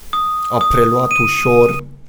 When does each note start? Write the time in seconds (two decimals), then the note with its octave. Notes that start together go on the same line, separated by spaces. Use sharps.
0.13 D#6
0.61 D#6
1.11 D#7